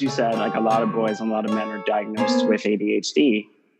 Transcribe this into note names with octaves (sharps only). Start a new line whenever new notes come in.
C#3 A3
D#3 G4 F5 G5
D#3 E3 F#3 B3
G5
A4 C#5
A#3 B3 C#4 C5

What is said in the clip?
you said, like a lot of boys and a lot of men are diagnosed with ADHD,